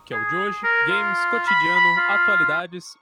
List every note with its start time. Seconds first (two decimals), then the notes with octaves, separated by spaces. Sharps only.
0.13 G#4
0.64 A#4
0.90 F4
1.48 B5
1.76 B5
1.97 F4